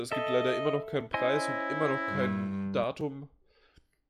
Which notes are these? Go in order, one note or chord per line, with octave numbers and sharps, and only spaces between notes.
A4 D#5 E5
C#4 E4 C5 D#5 G#5
G2